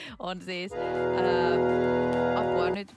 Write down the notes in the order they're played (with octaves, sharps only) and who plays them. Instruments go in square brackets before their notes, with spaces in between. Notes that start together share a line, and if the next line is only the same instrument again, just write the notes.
[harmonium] E2 B2 G#4 B4 F5 A#5